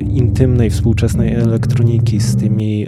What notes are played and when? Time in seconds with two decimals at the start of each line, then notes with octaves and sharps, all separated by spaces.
0.01 B1 E2 G#2 D4
1.13 C#3 F3 F#3 A3
1.59 D2 A2 C3
2.15 B2 G3 A3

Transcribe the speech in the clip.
intymnej, współczesnej elektroniki z tymi